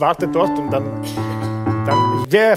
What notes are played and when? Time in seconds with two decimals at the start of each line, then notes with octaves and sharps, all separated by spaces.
0.18 D3
0.43 D4 A5
0.68 A2
0.92 D4
1.17 A2
1.42 A2
1.66 A2
1.91 B2 B5